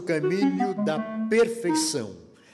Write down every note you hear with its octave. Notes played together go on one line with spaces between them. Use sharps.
F#4
C#4
B3
G#3
A3
D#4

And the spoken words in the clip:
caminho da perfeição,